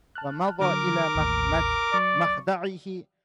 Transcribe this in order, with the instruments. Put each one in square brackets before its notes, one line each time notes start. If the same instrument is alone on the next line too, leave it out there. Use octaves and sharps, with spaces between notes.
[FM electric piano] A5 F6 F#6
[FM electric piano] D3 F#3 [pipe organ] A#4 D6
[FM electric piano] A1 D#2 A2
[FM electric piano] F#3 C#6 [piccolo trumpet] D5